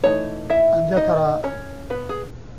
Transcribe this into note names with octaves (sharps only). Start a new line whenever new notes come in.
E3 A3 D#4 C#5
E4 E5
D#4 D#5
C#4 C#5
B3 B4
G#4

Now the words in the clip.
أن ذكر